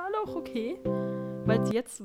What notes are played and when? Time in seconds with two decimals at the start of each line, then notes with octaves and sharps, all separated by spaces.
0.26 C4 G4 C5
0.85 C3 G3 E4 G4 C5
1.46 C3 G3 E4 G4 C5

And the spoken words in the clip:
alle auch okay weil es jetzt